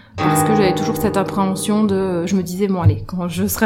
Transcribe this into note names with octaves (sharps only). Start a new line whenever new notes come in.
G2 B2 D#3 G#3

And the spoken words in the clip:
parce que j'avais toujours cette appréhension de, je me disais bon allez, quand je serai